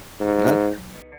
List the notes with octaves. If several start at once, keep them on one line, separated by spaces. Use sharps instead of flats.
G#2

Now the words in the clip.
né?